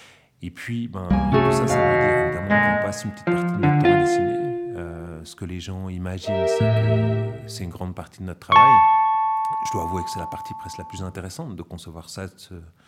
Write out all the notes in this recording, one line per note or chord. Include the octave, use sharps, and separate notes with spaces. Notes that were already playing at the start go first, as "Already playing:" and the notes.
C2 G3 A#3 G#5
C3 A3 C#4 F#4 G#4
D#2 B2 F5
A#2 D3 G#3
F3
D3
F4
G4 A#4 E5
A2
A5 C#6